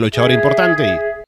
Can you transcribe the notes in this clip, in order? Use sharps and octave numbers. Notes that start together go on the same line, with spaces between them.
G#4 E5